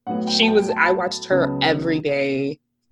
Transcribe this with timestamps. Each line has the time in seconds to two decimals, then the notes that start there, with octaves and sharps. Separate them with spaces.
0.07 A2 F#3 B3 F#5
0.27 G5
0.42 A5
0.48 G5
0.69 A5
0.77 B5
0.85 A5
1.30 C#2 C#3 F#3 B3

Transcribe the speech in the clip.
she was, I watched her every day